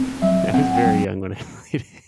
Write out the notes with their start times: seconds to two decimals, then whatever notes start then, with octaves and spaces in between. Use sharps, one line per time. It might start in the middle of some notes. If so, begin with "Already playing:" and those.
Already playing: C4
0.22 F#3 E5
0.54 C4 F#5
0.75 G5
0.86 F#3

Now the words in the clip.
I was very young when I played